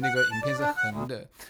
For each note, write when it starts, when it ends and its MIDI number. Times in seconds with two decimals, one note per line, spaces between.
0.04 0.14 78
0.16 0.30 90
0.32 0.41 81
0.43 0.56 74
0.58 0.70 62
0.77 0.90 78
0.91 1.04 38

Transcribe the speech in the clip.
那个影片是横的。